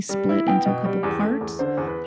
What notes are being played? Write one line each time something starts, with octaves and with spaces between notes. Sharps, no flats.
G3
E4
B3 G5
B2
G3
E2
A3
E2
D3 C5
E2
B4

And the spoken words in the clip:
split into a couple parts. I